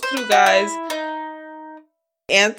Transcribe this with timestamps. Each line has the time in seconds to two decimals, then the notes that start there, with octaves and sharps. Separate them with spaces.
0.03 C5
0.17 B4
0.32 F#4
0.46 E4
0.90 D#4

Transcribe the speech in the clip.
through guys. Aunt